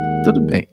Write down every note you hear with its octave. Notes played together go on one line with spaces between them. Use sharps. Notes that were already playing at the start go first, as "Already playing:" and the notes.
Already playing: D#2 D#3 G#3 F#5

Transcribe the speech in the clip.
Tudo bem.